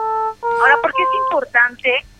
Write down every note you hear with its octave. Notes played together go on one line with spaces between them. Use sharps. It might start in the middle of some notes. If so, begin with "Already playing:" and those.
Already playing: A4
A#4
C5